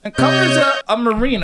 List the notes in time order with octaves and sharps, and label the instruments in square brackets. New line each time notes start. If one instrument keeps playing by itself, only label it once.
[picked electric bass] C3 [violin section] C#5 D#5 G6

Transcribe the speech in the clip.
And Cutler's a, a Marine.